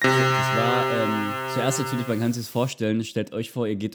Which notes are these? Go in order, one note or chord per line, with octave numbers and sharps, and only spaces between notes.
C3 A#6